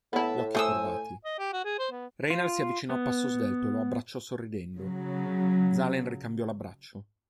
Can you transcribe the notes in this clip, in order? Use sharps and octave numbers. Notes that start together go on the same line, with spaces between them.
A2 B3 E4 E5 A5
A3 A4 C5 G#5 D#6 E6
D#5
G4
F#4
G#4
C5
B3
F4
B3
C#3 F#3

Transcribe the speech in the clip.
gli occhi turbati. Reynald si avvicinò a passo svelto e lo abbracciò sorridendo. Zalen ricambiò l'abbraccio,